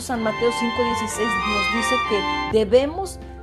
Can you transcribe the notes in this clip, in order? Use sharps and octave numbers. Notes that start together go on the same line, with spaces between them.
D4 G4 A5 C6
A#3 F#4 A4
A#5 D6
C4 G4 C6 D#6
A#5 D6
D4 G4 A5 C6